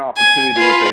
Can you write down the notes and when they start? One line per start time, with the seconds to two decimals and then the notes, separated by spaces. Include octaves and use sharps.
0.17 G#5
0.56 F4 B4